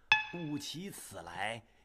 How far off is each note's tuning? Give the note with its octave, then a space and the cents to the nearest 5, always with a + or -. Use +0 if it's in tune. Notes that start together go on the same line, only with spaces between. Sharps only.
A5 -45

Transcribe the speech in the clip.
武奇此来，